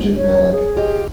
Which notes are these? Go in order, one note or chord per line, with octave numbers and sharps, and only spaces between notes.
C#5
G#4
F4 G4 D#5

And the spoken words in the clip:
Jim Malec.